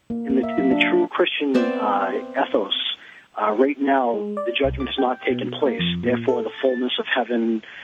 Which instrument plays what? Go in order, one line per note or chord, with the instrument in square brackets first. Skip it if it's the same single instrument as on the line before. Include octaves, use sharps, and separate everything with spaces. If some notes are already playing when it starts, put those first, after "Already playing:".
[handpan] A#3
A#3
E5
F#3
D4
[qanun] B3 C4 D5 E5
[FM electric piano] G#3
D5
C2
D6
G5
B2
A#3
F2
A#2
A4
A6